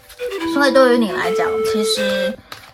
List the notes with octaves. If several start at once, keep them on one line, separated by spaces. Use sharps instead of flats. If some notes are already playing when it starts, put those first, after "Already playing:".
B4
G4
E4
F#4
A4
C5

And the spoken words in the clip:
所以对于你来讲，其实